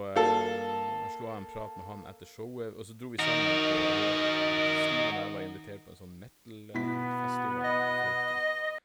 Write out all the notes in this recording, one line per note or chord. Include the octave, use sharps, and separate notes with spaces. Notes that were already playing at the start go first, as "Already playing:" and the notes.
A#3 A4
D#3 F#4 A#4 D#5 D#6
B2 B3 E4 B6
D#5